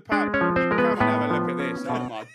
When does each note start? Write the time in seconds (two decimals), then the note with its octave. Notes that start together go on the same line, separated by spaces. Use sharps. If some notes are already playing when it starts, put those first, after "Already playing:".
0.12 G#3 D4 D5
0.34 C#4 C#5
0.41 F3
0.56 C4 C5
0.71 G#3 A#4
0.78 B3 B4
1.00 A2 B3 B4
1.30 F3
1.60 C#4
1.89 B2